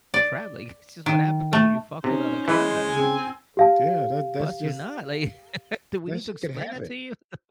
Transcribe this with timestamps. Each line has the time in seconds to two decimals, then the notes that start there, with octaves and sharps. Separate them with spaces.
0.14 D5
1.06 D#3
1.53 A3
2.04 C3 C#4 D#4 C5
2.48 E3 G#3 B4 D#5
2.90 C#3 C4 G#5
3.57 G4 F5 A5